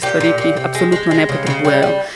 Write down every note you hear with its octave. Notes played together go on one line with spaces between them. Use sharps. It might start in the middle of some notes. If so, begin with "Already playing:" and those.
A#2 G4
A#2
A#2
C3
G#3
G#3
G#3
C#3
C#3
G3
G3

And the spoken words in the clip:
stvari, ki jih absolutno ne potrebujejo.